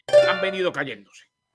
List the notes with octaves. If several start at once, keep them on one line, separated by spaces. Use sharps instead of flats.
F#4 D5 F5 G5